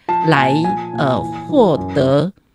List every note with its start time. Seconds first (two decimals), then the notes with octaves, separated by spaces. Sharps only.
0.08 F3 A5
0.37 A#2 G#5
0.64 F3 G#5
0.93 A#2
1.20 E3
1.49 E3
1.77 F#2